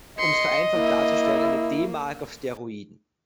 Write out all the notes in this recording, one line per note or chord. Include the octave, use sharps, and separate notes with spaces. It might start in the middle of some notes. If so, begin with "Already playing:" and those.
D#5 C6 C#7
A#3 E4